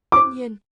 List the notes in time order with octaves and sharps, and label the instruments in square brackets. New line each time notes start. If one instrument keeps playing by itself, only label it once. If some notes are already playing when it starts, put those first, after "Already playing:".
[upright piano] D6